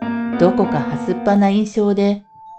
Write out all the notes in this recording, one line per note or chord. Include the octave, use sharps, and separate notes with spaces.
A#3
B3
A#3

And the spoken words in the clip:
どこかはすっぱな印象で、